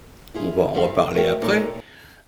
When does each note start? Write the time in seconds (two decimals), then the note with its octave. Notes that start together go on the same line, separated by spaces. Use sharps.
0.34 E4 F4 G#4
0.74 E2 G2 G3 C4 F5
1.14 A3 F#4 A#4 C#5 G5
1.41 A#2 A#3 D#4 A4 C#5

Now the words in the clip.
on va en reparler après,